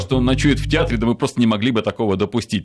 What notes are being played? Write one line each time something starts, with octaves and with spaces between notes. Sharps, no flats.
G#1 D3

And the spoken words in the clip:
что он ночует в театре, да мы просто не могли бы такого допустить.